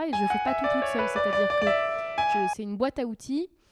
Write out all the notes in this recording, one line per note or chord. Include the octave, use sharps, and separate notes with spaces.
G#5
F#5
E5
D5
C#5
B4
D5
D5
D5
D5
E5
G#5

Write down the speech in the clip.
Et je fais pas tout toute seule, c'est-à-dire que c'est une boîte à outils.